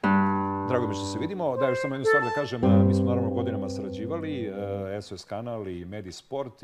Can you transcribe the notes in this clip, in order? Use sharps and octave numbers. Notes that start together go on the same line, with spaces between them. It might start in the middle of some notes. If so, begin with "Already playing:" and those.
G2
C5
A4
A5
G2 C4 G4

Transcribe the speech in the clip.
Drago mi što se vidimo. Da, još samo jednu stvar da kažem. Mi smo naravno godinama sarađivali, SOS kanal i Medisport.